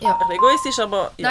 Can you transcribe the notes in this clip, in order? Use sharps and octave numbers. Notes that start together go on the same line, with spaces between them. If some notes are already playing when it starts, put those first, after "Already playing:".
A#5
C6